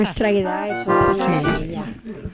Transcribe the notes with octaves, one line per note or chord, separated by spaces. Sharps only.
A#2
D4 D#4
A#2 F#5
D#3 F3 G3 F4 G4
A#3 C4
F#2 A3 G4 D6 F#6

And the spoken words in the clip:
nuestra edad eso va de Sí. maravilla.